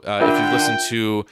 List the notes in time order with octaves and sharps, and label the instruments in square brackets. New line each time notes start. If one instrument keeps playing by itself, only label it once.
[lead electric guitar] D3 [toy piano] F4 A#4 E5 [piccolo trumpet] G5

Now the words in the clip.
Uh, if you've listened to